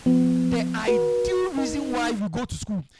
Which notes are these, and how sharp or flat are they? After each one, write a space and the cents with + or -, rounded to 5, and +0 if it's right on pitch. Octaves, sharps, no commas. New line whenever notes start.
F3 +0 B3 +35
F#4 -10 B4 -40
D#4 +0 A#4 +35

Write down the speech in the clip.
the ideal reason why we go to school